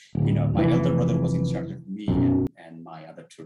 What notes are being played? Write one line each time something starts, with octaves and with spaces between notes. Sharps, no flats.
D1
F1 E3
B1 F#2